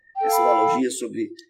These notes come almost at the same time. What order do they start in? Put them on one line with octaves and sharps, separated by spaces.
G5 A4 F5 B5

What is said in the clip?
essa analogia sobre